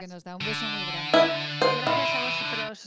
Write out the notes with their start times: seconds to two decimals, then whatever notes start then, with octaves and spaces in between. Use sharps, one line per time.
0.41 D3
1.14 E4
1.62 C5
1.86 A#2 E4
2.04 D3
2.23 E3
2.41 D3